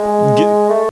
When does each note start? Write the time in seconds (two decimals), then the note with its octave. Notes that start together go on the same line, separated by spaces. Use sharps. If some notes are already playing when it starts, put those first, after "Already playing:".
Already playing: G#3
0.70 A3